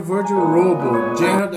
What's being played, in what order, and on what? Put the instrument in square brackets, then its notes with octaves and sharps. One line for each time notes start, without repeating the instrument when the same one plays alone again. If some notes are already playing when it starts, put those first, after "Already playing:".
[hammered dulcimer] A#5
G#5
A#2 G#3 B3 F#5
D#5
A#2 G#3 B3 B4
C#5
D#5
B2 A#3 D#4 F#5